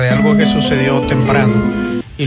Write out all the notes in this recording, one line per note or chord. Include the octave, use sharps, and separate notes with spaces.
G#3 E5
B3 D5
C5
D4 B4
A2 A4
G#4
G#3
F4
B3
F4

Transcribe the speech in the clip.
de algo que sucedió temprano, y